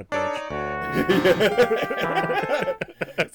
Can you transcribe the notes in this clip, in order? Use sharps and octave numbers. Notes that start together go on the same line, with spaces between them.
D4 D#4 A4 C#5 D5
D2 F#4
G#2 C3 F3
G4 F5 G5
E3 F3
A4 C5 G#5